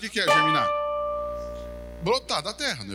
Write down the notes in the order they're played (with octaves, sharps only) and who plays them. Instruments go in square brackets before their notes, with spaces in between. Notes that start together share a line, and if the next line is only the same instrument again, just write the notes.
[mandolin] D5 A5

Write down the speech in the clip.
que é germinar? Brotar da terra, não